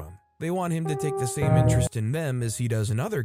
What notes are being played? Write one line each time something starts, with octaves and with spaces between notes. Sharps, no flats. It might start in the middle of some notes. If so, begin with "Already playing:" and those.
G4
D#2 A#2 D#3 E3
B2